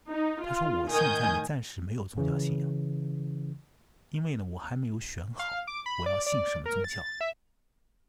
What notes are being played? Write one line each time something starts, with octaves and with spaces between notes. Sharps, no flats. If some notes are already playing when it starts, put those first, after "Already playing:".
D#4
F4
A2 D#3 G#5 D#6 G6
C#3 E3
F5
D6
B5
D5
D5
A#4
A6
E5